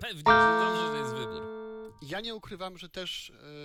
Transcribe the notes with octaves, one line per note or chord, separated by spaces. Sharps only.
A3 F5 A#5 D6 G6